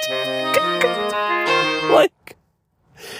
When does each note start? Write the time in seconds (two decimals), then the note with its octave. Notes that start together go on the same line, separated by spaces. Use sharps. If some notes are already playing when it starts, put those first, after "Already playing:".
Already playing: D#5
0.09 C3
0.25 C3
0.42 D#4
0.60 F3
0.78 A#3
0.94 G#3
1.11 G#3
1.28 F4
1.45 D#3 C5
1.63 D#3
1.80 D#3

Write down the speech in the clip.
like,